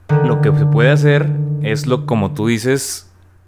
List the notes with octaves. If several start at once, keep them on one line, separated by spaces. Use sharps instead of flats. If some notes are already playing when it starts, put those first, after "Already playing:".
D3 D#3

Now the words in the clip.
Lo que se puede hacer es lo, como tú dices,